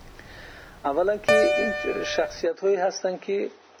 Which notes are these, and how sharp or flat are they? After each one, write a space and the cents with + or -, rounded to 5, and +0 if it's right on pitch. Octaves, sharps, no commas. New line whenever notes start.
D5 +20 F#5 -5